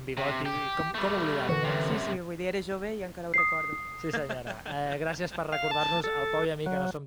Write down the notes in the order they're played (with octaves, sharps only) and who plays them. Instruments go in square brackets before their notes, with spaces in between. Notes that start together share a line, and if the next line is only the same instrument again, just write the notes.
[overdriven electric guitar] C3
G4
G3 A3
[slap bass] D3 E3 [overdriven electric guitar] F#4
[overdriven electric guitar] F#2 C3
[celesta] D#6 C7
[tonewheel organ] F5
A5
A4
F#3